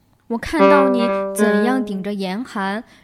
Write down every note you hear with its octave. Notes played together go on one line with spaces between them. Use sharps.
G3
G3
G#3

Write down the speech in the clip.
我看到你怎样顶着严寒